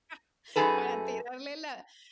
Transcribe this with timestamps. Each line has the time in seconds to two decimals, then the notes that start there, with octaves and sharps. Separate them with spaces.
0.56 F#2 D3 D#4 G#4 A4 B4